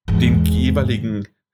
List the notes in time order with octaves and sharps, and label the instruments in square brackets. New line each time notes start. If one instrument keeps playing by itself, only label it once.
[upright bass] E2 G#2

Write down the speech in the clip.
den jeweiligen